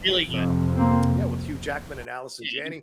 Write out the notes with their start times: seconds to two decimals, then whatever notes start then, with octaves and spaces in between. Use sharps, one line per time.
0.27 F2 C3
0.77 A#3 C4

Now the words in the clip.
Really with, good. um, yeah, with Hugh Jackman and Allison Yeah, Janney.